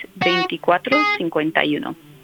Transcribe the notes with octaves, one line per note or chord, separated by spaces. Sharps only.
F#4
G#4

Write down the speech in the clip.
24 51.